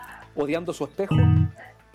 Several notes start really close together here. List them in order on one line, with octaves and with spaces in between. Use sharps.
D#3 A#2 F#2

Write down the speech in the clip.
odiando su espejo.